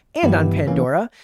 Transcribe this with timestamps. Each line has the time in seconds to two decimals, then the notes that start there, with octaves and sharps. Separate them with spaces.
0.23 G2 E3 B3 E4 G4
0.67 E3 A#3 C#4